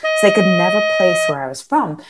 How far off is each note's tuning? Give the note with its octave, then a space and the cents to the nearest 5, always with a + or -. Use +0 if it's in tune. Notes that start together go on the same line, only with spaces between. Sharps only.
D#5 +20